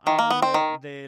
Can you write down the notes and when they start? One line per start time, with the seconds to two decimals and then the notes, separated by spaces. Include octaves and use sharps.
0.07 D#3
0.19 A#3
0.30 B3
0.42 C4
0.54 D#3